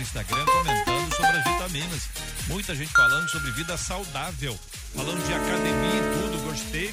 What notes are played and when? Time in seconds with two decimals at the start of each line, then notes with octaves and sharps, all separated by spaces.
0.32 D6
0.47 C5
0.68 G#4
0.87 F4
1.11 D5
1.23 G5
1.46 F4
2.95 F6
4.96 D2 A3 D4 D#4 A4